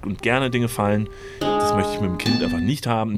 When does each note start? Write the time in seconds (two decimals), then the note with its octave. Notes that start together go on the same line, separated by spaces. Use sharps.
0.20 G4
1.41 G#3 D4
2.26 B3 A5